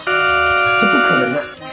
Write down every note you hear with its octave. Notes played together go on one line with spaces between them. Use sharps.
F#4 D5 F5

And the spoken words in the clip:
这不可能的，